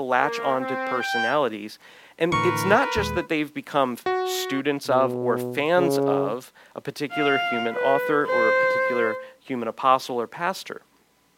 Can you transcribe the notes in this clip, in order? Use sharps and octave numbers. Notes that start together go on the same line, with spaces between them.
A#3
C4
G5
A2 D3 E3 A#4 B4 C#6
D#2 A#2 G#3
F#4
B2
C#3
F5
B4
C5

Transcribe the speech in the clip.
latch on to personalities. And it's not just that they've become students of or fans of a particular human author or a particular human apostle or pastor.